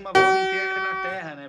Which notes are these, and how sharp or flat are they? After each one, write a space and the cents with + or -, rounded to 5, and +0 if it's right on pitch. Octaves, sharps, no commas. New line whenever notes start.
F#4 +45